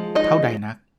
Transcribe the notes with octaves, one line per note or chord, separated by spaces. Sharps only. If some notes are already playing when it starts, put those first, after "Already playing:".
Already playing: F3 G#3
D#4 D#5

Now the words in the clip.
เท่าใดนัก